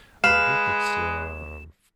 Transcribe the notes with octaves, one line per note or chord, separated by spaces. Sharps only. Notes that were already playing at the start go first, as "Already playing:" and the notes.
G#3 B4 F5 E7